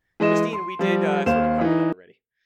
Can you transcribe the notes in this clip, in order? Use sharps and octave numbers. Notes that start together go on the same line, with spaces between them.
E3 G#3 D#5 E7
C6
F3 G3
D#2 C5 F5 E7
E3 D#4